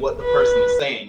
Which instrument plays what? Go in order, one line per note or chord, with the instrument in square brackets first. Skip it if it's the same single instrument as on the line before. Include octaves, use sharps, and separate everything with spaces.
[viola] B4